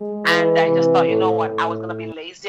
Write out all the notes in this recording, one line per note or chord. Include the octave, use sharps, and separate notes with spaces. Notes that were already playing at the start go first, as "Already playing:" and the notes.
Already playing: G#3
E3
C3 E3
A2
A2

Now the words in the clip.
And I just thought, you know what, I was going to be lazy.